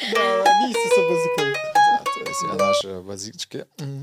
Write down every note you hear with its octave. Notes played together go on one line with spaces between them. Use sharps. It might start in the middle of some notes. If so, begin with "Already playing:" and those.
A#3
G#5
A#4
B4
G#4
D#5
G#5
C#5
C#5
D5